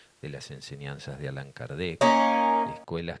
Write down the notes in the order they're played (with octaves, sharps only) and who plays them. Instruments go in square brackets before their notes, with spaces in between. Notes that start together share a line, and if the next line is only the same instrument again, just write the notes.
[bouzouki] A#3 C#4 D#4